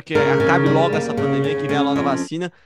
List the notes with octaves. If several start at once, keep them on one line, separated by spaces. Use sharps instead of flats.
C#3 A#4
C#3
G3
A#3
C#3
C#3
C#4
F2